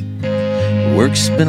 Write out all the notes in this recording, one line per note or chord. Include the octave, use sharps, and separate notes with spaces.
G#3 C5
C5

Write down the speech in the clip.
Work's been